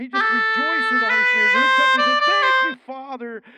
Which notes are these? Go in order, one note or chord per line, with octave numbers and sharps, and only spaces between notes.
G4
A4
B4
C5
D5
D5
C5